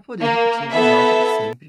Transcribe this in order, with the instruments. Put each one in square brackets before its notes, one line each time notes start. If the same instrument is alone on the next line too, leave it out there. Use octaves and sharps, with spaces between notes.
[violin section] A#3
[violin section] B3 E5 [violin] E4 A4